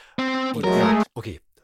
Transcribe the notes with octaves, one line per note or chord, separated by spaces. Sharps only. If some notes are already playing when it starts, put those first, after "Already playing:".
C4
F#3 G#3 A3 A#4